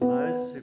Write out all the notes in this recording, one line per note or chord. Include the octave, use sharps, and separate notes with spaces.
B3